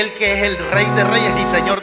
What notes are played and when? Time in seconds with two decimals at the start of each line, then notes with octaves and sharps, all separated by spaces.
0.26 C2 C5
0.73 C3 G#3 B3 F#4
1.28 G#1